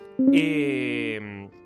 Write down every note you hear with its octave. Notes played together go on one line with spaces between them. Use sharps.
C4
C#4
D4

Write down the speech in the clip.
e mm,